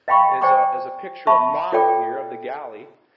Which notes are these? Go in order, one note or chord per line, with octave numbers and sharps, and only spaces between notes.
D#5 F5 G5 B5 C#6
C5 D5 G5 G#5 C#6 D6
E5 A5 B5 C#6
F4 A4 C#5 D5 G5 D6